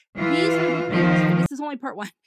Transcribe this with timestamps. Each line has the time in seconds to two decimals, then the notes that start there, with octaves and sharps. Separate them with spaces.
0.17 E3 F4
0.92 D#3 F3